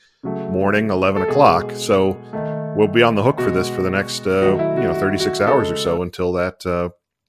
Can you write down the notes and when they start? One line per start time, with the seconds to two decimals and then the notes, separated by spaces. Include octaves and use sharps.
0.23 C#3 F#3 A3
1.16 A4
1.28 B2 G#3 G#4
2.33 D#3 A3
3.38 B2 G#3 F#4
4.42 D#3 F#3 A3 F#4
4.59 E4
4.77 F#4
4.94 F#4
5.20 F#4
5.46 C#3 G#3 A4